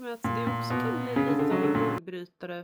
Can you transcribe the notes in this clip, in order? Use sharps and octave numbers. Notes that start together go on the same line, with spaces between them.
A#2
A#2
B2
C#3
D3
D3
F#3
D3
A#2